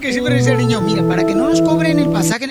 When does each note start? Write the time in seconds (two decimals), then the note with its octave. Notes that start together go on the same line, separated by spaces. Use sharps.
0.10 B3
0.28 B2
0.46 A4
0.63 A4
0.81 E3
0.99 A4
1.18 E4
1.35 E4
1.53 E3
1.70 E3
1.89 D4
2.06 E3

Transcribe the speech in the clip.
Que siempre le dice al niño, mira, para que no nos cobren el pasaje en